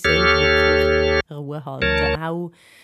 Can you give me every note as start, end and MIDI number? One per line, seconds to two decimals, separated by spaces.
0.05 1.20 39
0.05 1.20 67
0.05 1.20 69
0.05 1.20 73
0.05 1.20 89
1.82 2.15 38
1.82 2.15 70
1.82 2.15 73
1.82 2.15 81